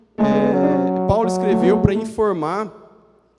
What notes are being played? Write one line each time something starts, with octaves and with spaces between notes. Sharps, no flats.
G#3 A3
B3
B3
F#3 C#4
D4
C#4
F#3
A3
B3
A3
G#3
A3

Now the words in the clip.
é, Paulo escreveu para informar